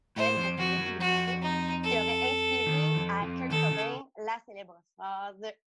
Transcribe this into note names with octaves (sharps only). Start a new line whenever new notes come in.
A2 C5
F2 F3
F2 F3 F#4
F#2 F#3
F2 F3 F#4
D#4
A4
D#3
F2 F3
F2 F3
D#3 A4
C#3